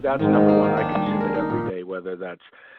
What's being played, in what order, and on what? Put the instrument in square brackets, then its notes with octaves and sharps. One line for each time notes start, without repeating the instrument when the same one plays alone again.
[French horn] G#2 [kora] D#3
[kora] D#4
A#3
D#3
D4
G3
G#3
A#4
D#4
A#2